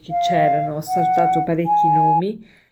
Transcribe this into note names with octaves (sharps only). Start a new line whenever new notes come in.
F5
F#5
G#5